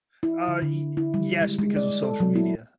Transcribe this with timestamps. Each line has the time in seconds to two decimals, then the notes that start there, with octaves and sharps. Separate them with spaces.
0.23 E4
0.48 D3
0.62 D3
0.97 E4
1.14 G3
1.41 G#3
1.59 G#3
1.76 D5
2.03 A4
2.20 F#3
2.36 E4